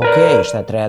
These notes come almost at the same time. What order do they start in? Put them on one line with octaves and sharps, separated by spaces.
B4 A#4 D5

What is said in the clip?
okej, okay, šta treba